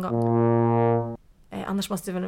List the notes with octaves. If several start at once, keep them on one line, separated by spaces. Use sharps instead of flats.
A#2